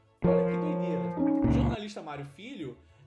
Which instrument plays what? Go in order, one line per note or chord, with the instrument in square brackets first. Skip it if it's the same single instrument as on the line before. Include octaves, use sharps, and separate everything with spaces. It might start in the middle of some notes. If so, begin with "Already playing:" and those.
[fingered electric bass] F3 [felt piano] A#4 C#5
[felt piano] C#4 D#4
[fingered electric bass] C#2 A#2